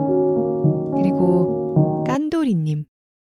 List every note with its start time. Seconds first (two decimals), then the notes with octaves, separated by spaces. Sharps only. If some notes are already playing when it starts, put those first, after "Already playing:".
Already playing: D#3 A#3 C#4
0.08 F#4
0.36 A#3
0.64 D#3
0.92 C#4
1.20 F#4
1.48 A#3
1.76 D#3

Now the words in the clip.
그리고 깐돌이님,